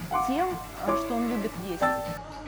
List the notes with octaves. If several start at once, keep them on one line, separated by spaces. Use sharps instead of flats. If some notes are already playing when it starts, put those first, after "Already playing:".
F5 F#5 C6 D6
E4 C#5 C6 D6
D5 G5 A5 E6 A6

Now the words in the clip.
тем, э, что он любит есть.